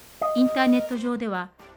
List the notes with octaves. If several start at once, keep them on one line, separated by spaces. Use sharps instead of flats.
D#5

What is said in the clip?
インターネット上では